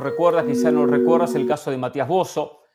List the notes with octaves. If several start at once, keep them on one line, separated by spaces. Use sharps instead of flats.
A#4
A#4
B3
F#4
A#4
F#4
A#3
F#4